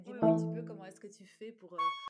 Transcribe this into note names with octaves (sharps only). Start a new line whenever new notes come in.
E3 A3
C#6